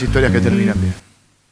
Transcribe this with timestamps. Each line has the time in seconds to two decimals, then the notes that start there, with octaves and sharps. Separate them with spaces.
0.07 G#1
0.28 F#2
0.51 G3
0.75 F#2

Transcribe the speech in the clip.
historias que terminan bien.